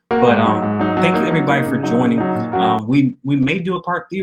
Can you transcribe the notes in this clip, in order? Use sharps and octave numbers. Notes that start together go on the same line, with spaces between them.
A#3 F#4 A#4
G#2
F#3 D#4
G#2
F#3 D#4
F#3
A#3 D#4
F#3
A#3 D#4
C#3
F#3 D#4
C#3
F#3 D#4
A#2
F#3 C#4 F#4 A#4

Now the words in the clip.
But um, thank you everybody for joining. Um, we we may do a part three.